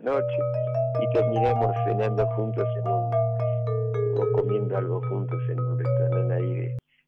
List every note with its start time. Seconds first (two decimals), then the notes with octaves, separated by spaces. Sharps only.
0.13 B2 D5
0.33 D5
0.40 B2
0.54 D#5
0.68 B2
0.75 E5
0.95 A#2 D#5
1.15 D#5
1.22 A#2
1.36 G5
1.49 A#2
1.56 F5
1.77 A#2 F5
2.04 A#2
2.18 E5
2.31 A#2
2.58 A#2 D#5
2.86 A#2 F5
3.13 A#2 E5
3.40 A#2 D#5
3.67 A#2 A4
3.94 A#2 G#4
4.17 A4
4.21 B2 G#4
4.49 B2
4.76 B2
5.03 B2
5.31 B2
5.58 B2
5.85 B2 C#5
6.13 B2
6.40 B2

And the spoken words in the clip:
noche, y terminamos cenando juntos en un, o comiendo algo juntos en un restaurante ahí de,